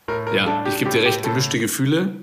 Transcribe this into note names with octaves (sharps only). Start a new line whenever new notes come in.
A2 A#4
A#4
D4 A4
G4
A2 G4
G4
A2 A4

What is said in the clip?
ja, ich gebe dir recht, gemischte Gefühle.